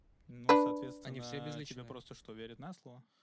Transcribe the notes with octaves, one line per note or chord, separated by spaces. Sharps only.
D4 B4